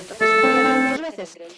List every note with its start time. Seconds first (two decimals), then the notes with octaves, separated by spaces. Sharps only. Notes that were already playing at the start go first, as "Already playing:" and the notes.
0.21 A3 A4
0.43 C4
0.64 C4